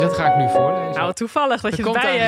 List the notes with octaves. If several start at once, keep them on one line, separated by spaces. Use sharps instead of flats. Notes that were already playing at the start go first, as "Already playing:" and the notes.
Already playing: A#4 C#5
F#5
C#5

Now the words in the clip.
Dat ga ik nu voorlezen. Nou, toevallig dat je komt het bij hebt.